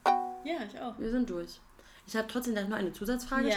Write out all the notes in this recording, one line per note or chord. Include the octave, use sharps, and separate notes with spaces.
B3 F#4 G5